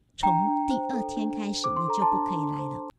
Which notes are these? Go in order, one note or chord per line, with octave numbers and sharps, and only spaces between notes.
D4 G5 A#5
D4
C5
A4
D4
D4
C5 D6
C6
A4 A#5
A5 C6
D4
D4
C5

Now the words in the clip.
从第二天开始你就不可以来了。